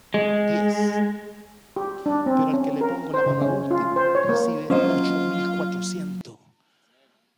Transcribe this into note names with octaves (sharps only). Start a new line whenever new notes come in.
G#3
G4
D4
C4
C#4
A#4
C5
C#3
C#4
F4
C5
C#5
A#3
F#3 A#3 C#4 F4 C5 D#5